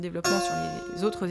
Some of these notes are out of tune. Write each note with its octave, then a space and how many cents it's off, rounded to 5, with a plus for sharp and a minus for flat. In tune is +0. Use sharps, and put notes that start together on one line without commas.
F4 +10 C#5 -35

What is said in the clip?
développement sur les autres